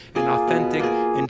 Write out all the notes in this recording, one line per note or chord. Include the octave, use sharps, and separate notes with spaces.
A#3 F4 G#4
B2
A#3 F4 G#4